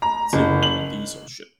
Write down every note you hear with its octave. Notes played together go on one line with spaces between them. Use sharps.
A#5
F#1
F#7